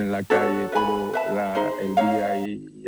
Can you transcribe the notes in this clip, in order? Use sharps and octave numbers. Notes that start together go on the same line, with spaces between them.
D4 F#4 A4 C#5
B4 E5 G#5 B5
B4 E5 A5
D#4 G#4 C5
D#4 G#4 C#5 F5